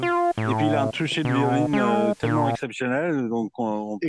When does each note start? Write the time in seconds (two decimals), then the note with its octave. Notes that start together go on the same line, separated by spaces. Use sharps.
0.03 F4
0.38 A2
1.25 B2
1.73 G#3
2.23 A#2